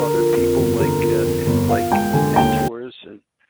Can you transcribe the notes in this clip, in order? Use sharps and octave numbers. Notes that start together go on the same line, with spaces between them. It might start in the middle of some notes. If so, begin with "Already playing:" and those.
Already playing: D3 A#4
F3
F2
G1
D3 A#4
F3
F2
G1
F3 F5
G#3 G5
D3 G#5
D#2 G5